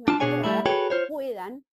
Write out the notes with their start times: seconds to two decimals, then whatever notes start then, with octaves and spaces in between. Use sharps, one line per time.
0.08 D4 F4 A5
0.20 B2 F#3 D4 G#4 C#5 G#5
0.44 G3 A3 E4
0.66 F#4 G#4 A4 B4 C#5 G5
0.90 F4 C5 C#5